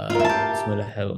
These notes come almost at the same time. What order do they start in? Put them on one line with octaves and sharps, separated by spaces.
F4 A#4 E5 A5 G4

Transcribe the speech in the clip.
اسمه له